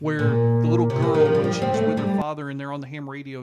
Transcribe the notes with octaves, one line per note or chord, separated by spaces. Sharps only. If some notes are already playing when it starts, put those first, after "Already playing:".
A#2
C3
D#3
D#3
F3
G3
F3
G3
C4
A3
G3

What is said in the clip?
where the little girl, when she's with her father and they're on the ham radio